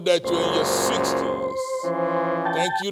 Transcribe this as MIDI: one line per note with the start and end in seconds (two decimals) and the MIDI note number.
0.24 1.51 37
0.24 1.51 42
0.24 1.51 46
0.24 2.38 72
1.85 2.60 52
1.85 2.60 53
1.85 2.60 61
2.45 2.82 79
2.45 2.82 81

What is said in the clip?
that you're in your 60s. Thank you